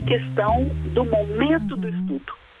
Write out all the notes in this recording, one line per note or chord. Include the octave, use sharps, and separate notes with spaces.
C3
D#2